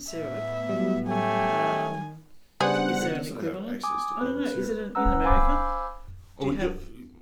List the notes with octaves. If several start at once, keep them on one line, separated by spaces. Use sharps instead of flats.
A2 B3 E5
F#3 G3
A3 C#4 G4 G#5
C#3 G3 B3 D4 G#4 C5 F#5
G#5 D6 D#6
B4
C#4 B4 F#5 A#5 E6
C5 F5 G#5 B5 D6 E6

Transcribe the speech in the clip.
syrup, um, is Who there an equivalent? I don't know. golden Is it syrup? in, America? Oh, Do you yeah, have-